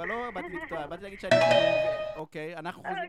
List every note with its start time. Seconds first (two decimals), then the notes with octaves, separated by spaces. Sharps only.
1.31 E5
1.41 G#5
1.51 D#5